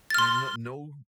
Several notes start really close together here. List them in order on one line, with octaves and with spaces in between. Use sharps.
A6 F6 C6